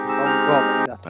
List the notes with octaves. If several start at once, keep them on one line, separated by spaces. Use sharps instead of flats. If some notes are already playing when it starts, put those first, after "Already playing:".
Already playing: G#3 C4 D#4 G4
E6
F6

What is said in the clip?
Montgomery, esatto.